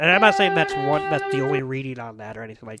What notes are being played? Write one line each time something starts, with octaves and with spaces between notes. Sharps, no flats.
G4
G4